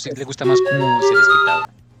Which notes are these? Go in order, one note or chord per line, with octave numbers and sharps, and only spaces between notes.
F#4
C#5
A#5
G4
F6
D#6
A5